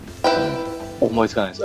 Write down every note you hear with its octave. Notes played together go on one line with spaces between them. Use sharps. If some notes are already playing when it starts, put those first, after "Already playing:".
E4 B4 G5